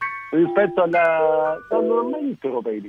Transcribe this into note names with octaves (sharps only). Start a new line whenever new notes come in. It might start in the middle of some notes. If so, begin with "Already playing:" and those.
C#6 G6 A6 B6 C#7
F4 G5
F#6 C7 D#7
A#4 B4
D6 F#6
E4 F#4 B4 D5 E5